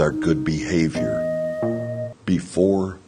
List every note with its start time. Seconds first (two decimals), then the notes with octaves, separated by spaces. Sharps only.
0.11 D#4
0.95 E2 D#5
1.62 A#2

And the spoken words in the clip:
our good behavior before